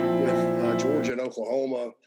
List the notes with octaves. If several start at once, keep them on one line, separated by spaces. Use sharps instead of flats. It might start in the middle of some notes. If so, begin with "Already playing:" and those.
Already playing: A#2 F3 C4 E4
A#2 F3 C4 E4
A#2 F3 C4 E4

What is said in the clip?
with uh, Georgia and Oklahoma.